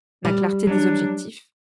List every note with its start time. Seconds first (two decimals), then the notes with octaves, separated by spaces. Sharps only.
0.25 G3
0.67 F#3 D4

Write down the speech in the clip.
la clarté des objectifs.